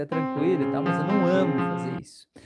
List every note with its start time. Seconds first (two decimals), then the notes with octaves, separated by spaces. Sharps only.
0.12 C4
0.36 C#3
0.61 C#3
0.86 F3
1.09 C4
1.34 C#3
1.58 F3